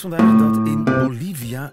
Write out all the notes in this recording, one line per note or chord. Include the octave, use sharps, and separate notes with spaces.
A2
C3